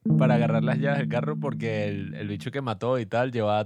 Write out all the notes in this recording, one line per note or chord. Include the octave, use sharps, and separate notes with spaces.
D#3 A3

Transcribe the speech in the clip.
para agarrar las llaves del carro porque el, el bicho que mató y tal llevaba